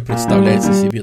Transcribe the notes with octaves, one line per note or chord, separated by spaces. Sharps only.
A#2
G3
A#2
G3